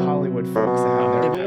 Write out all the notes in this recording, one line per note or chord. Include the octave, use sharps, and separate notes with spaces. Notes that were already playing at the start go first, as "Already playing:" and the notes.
Already playing: C3 F#3 C4 F#4 B4
A2
B2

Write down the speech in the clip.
Hollywood folks to have um, their yeah, PAX